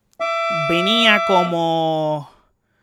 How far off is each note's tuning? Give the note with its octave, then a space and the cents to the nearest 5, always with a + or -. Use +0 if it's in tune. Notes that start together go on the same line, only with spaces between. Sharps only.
E5 +20 D6 -10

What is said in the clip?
venía como